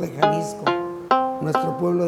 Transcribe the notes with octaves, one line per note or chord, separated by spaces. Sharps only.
G#3 G#4
F3 F4
C4
C4